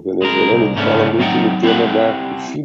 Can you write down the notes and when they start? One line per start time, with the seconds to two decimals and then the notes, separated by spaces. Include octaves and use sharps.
0.22 G#3 A#4
0.51 C2
0.76 G#2 C#3 A3 B3 C#4 D4
1.19 F#3 C4 D#4 D#5 F#5 G5
1.63 C4 E4 G4 F#5